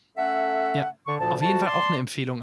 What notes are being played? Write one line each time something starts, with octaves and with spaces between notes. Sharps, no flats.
A3 C#4 A4 E5 F#5
D3 C#6
D2 A#2 F3 A5
F2 F#4 A5
D5 A5 C6